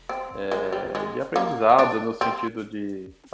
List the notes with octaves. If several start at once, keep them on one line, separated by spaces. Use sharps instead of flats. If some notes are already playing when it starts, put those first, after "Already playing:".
C4
G#3
G3
G#3
A#3
D4
C4